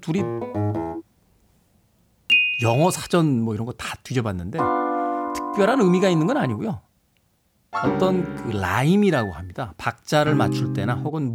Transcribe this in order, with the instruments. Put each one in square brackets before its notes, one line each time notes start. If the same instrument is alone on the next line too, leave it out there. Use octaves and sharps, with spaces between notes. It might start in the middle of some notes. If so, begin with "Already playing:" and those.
[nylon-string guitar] A#2
B3
G#2
E2
[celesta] D#7 F7
[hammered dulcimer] B3 D4 F4 F5
[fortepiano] F5 A5 C#6 E6 F6
C#2 D3 G3 A#4
[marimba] A6
[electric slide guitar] C3 [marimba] G#3 D#4 G4